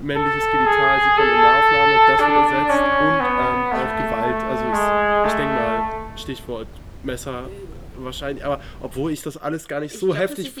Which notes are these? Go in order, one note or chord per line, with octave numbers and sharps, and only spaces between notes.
A4
G#4
A4
D4
C#4
B3
A3
A3
G#3
A3